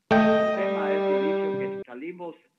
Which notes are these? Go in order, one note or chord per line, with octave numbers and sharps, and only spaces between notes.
A3 D#5 G5
G3